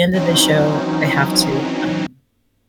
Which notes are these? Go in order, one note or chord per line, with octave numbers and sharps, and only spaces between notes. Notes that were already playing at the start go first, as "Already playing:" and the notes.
E3 F#3 C4 C#4 D#4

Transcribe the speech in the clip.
end of the show, I have to, um,